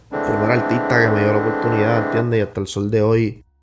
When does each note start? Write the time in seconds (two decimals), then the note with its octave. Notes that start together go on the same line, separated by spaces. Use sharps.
0.12 D3 E3 G#3 A3 C4 D4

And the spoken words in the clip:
primeros artistas que me dio la oportunidad, ¿entiendes? Y hasta el sol de hoy